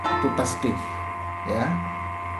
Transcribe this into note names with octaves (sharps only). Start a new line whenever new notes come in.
D#4 F4 A4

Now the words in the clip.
itu tasdik ya.